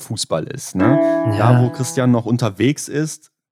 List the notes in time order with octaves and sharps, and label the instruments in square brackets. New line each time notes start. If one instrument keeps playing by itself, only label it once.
[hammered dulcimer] E3 [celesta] D4 E4